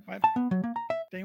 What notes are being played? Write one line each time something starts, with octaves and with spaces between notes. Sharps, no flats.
A5
B3
F#3
A#3
A#5
E5